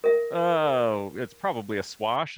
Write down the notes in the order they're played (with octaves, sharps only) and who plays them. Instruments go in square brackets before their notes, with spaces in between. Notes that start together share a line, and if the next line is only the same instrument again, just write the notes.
[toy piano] A#4 E5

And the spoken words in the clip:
Oh, it's probably a swash.